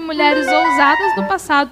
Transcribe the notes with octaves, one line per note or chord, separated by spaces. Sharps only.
F4
C5
F#5
B5
A#5
A5
G3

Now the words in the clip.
mulheres ousadas do passado